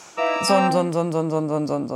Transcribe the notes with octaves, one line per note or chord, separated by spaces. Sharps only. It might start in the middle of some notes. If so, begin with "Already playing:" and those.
D#4 E4 B4 E5 F5 A#5 D6 E6
C4 G5